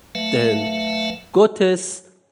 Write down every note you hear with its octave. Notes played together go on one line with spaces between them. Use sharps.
F#3 A3 B4 E5 F5 A5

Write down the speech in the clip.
Denn Gottes